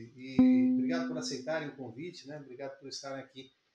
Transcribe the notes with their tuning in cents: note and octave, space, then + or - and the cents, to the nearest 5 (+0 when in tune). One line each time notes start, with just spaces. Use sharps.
C4 -45